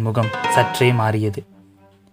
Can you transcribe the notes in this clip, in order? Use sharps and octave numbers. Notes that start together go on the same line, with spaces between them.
C5
B3
A#4
F#3